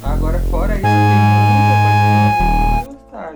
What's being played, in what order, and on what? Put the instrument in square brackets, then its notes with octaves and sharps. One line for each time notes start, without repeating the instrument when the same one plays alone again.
[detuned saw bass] F1
[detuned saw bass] G#2 [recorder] G#5
[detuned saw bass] D#1